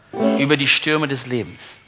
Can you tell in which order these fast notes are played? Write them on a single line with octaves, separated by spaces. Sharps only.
G4 B3 A3 C#4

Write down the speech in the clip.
über die Stürme des Lebens.